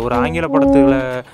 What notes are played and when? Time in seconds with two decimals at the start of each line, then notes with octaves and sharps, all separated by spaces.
0.12 B3
0.48 C#4